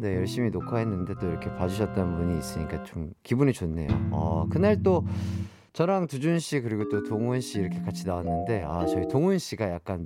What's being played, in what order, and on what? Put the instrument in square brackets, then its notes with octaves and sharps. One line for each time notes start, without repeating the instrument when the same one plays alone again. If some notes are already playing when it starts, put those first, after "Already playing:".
[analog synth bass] B2 [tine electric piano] G#3 B3 E4
[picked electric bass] E3 C4 [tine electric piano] D#6 E6
[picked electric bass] D#1 A#2 [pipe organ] G3 C5 F5
[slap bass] F#2 A2 D#3 E3
[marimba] D4 G#4
B3 F#6
F3
B4 D5 F5
D#4 E4 F#4 A#4 E5 G5